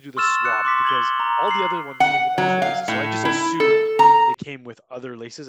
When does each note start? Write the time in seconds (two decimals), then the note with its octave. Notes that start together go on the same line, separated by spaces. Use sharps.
0.17 C6 C#6 E6 F6 A6 E7
0.44 D6 F#6 C#7
0.65 C6 D6 B6
0.85 G#6 F#7 G7
1.20 A#5
1.48 C7 F#7
2.00 F#5
2.38 F#3
2.62 F5
2.88 A2
3.25 E4
3.60 A4
3.99 A#5